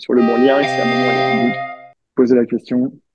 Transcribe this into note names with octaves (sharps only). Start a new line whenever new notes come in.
G4 D#5
C3 F5